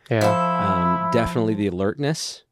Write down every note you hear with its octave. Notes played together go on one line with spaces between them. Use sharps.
F3 E4 A4